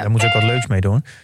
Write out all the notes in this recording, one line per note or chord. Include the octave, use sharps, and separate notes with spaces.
F5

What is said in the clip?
Daar moeten ze ook wat leuks mee doen.